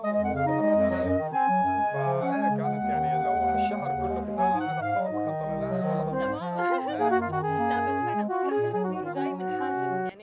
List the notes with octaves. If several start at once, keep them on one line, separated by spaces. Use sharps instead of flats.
G#3 D#5
F2 D#5
F#5
C#3 F5
D#4 D#5
G#3
F2
F#3
F#2
D#3
C4 G#5
F#3
F#2
G#3
C#3
F3
C#4 F#5
G#5
G#3
G#5
C#3
G#3 F#5
D#2
D#3
D#2
G#3
D#2
G#3
D#2
C#3
D#2
G#3
D#2
F#3 G#5
G#2
F#5
D#3
G#2 F5
F#3
D#5
G#2
D#3
C2
C3
F#3
D#3
C2
C4 C5
G#2
F3
F4
C4
G#2
A#3 G#4
F#2 F#4
F4
D#3 F#4
F#2 G#4
A#3
F#2
C#4
A#2
G#3
F4 F#4
C#4
G#4
A#2
F#3 G#4
F#4
G#2
F#4
D#3 F4
C#4 F#4
F#3
F#4
G#2
C#4
C3
F#3